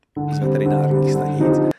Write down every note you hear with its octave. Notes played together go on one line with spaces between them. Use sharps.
D3
G3 C4
D3
G3 C4
D3
F3 C4 D#4 G4